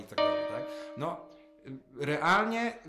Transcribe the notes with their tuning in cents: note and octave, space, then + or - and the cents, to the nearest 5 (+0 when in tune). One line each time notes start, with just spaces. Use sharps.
D#4 +0 D5 +0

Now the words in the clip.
i tak dalej, tak? No, y, realnie